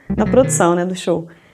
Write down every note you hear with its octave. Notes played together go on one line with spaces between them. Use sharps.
C#2 G3
G#3
B2 F#3
D#3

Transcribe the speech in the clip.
na produção né, do show.